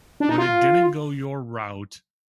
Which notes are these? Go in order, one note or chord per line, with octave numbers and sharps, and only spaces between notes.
D4
D#4
F4